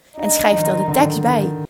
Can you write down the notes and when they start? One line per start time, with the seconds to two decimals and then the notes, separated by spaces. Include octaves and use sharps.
0.17 D4 D#4
0.52 F3
0.58 D#3
0.88 D3
0.99 D#3
1.25 D#3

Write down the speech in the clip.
En schrijf er de tekst bij.